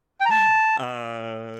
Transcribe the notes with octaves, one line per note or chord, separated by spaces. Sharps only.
G5
A#5
A5